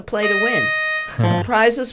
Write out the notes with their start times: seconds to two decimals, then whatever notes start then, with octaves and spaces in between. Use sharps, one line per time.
0.23 D#5
0.54 D#5
1.23 F3